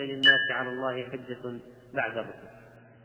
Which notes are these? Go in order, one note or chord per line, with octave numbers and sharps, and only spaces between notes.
G#6 A6 F#7